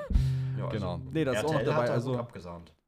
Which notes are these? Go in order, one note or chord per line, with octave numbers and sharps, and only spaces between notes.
E2 C3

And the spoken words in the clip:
ja, genau. Also nee, das RTL ist auch noch dabei. also abgesahnt.